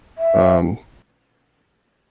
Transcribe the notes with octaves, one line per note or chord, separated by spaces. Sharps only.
E5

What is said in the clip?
um,